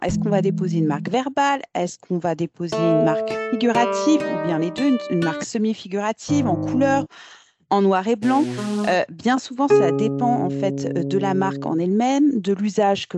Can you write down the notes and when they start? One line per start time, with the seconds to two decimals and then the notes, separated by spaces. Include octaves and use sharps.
0.09 E3 G#3
2.72 A3
3.30 A4
3.75 G3
4.20 D#4
4.78 D5
5.22 D4
6.28 G#1
8.22 B2
8.57 G#3
9.70 C#3 G#4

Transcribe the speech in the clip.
Est-ce qu'on va déposer une marque verbale? Est-ce qu'on va déposer une marque figurative ou bien les deux, une, marque semi-figurative en couleur? En noir et blanc. Euh, bien souvent, ça dépend en fait de la marque en elle-même, de l'usage que